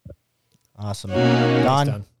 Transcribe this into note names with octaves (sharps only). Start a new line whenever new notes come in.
B2 A#3 C#4 D#4 F#4 C#5